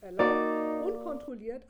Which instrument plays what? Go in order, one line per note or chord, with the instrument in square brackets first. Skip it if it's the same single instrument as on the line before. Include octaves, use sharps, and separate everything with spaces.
[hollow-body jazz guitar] A#3 F#4 [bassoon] D#4 [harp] D5